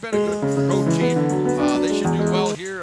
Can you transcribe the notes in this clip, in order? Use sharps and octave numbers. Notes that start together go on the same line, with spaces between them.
G#3
G#3
C#3
C#3
G#3
E3
B3
D3
F#3
B3
D4
F#3
G#3
E2
G#3
G#3